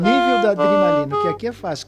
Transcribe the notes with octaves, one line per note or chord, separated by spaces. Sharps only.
F4
D4
G#4